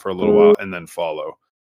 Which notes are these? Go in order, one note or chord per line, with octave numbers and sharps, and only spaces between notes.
G#3